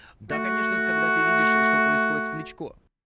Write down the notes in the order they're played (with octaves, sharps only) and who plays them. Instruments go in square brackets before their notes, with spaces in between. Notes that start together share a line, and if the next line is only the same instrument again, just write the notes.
[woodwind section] A3 F#4